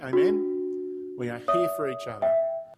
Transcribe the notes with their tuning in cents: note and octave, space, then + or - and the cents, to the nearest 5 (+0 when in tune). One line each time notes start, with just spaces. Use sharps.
D4 -15 F#4 -15
C#5 +35 E5 +0 D#6 +0
E5 +0 G5 +0